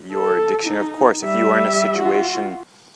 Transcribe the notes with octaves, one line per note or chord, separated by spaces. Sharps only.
A4
D#4
G3 E5
F4 F#4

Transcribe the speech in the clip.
your dictionary. Of course, if you are in a situation